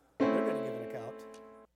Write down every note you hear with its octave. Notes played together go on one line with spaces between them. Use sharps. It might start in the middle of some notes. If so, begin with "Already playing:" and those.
A3 C4 C#4 E4